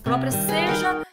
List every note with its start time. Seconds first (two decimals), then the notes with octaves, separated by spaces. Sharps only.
0.06 C3
0.31 D#3 G3
0.48 G#4 B4
0.67 D#4 A#4 G5